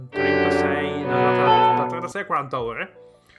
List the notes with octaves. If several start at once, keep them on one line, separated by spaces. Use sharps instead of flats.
F#2 D3 F#3 G4
B2 F#3 B3
A4